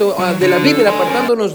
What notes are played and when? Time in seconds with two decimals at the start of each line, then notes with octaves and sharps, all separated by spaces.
0.19 F#3
0.42 D3
0.63 A4
0.87 G#5 C6
1.08 C#4 A#4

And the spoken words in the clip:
ah, de la Biblia, apartándonos